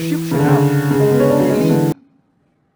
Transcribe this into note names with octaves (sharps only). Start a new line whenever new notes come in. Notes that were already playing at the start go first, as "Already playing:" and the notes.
Already playing: E3
C#3
D3
C#3
C#3
G#3
B3
C#4
D4
F#3
G#3
E3
D3